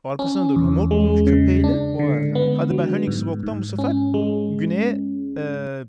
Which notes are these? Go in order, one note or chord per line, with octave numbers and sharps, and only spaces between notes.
C#4
E2
G#3
C#3
D4
D3
B3
F#3
G#2
G#2
C#4
G#3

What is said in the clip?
Arkasına da remork bulmuş köpeğiyle. O arkadaş. Hadi ben Höningsvåg'dan bu sefer güneye e,